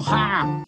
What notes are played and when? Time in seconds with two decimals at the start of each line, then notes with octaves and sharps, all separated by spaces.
0.07 D2 D3 F3 A#5
0.24 D6
0.40 D3 F3 A5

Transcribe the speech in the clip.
¡Ja!